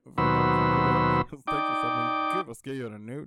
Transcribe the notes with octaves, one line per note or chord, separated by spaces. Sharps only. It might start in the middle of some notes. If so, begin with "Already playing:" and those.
D#2 B2 F#3 C5 B5 E6
D#4 D5 G5 D6